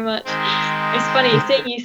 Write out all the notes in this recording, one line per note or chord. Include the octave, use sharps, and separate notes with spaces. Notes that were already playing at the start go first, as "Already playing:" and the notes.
D#3 G#3 C4